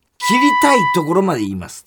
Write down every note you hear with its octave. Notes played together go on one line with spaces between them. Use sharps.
B5